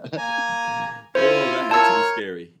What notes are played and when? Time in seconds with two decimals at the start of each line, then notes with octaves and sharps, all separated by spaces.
0.17 A#3 G#5 A#5
1.15 C#4 E4 F4 C5
1.71 A#4 C#5 A5 E6